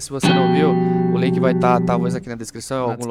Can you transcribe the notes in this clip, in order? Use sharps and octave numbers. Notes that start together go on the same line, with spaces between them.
B2 F3 G3 C#4 F#4 G5